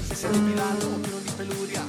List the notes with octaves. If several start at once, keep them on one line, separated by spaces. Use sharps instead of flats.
G#3